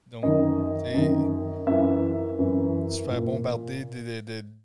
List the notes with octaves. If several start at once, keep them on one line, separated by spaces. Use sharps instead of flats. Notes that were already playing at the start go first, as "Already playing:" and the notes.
F#2 D#3 D#5
F#2 D#3
F#2 E3 E5
F#2 E3
A#2